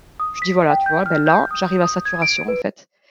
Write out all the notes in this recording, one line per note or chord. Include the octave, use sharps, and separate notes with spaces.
D#6
B6
G5
G6
F6
G6
D#6
D#6
G#6
D7
B4